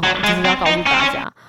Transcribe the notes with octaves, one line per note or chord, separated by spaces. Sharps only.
F#3
G#3
C4
D#4
C#4
C4
C#4